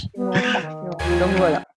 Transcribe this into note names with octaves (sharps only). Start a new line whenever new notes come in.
B3
D#3
D#2 F3 F4 G#5
C#4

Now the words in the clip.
tranquillement, tranquillement. Donc voilà.